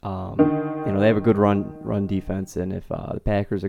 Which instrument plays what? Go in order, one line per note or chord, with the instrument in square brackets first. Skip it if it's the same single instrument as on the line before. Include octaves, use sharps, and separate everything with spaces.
[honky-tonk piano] D3 D#3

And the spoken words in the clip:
Um, you know, they have a good run run defense, and if uh, the Packers are